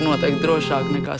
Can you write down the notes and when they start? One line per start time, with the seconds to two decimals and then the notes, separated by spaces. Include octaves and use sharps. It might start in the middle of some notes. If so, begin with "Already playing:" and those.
Already playing: C3 G#4
0.09 F3
0.27 A3
0.45 C4
0.63 C3
0.80 F3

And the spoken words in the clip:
noteikti drošāk nekā